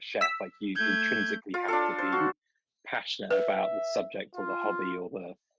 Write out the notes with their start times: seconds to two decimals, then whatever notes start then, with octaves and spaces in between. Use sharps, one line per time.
0.21 E6 B6
0.76 A3 G6 G#6
1.54 F4
1.68 D4 F4 A4
1.98 C5
2.12 F#4
3.31 B4 E5
4.36 F4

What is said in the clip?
chef. Like you intrinsically have to be passionate about the subject or the hobby or the